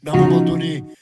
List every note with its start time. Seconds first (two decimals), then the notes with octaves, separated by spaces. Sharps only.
0.13 C#3 F3 D#4 F#4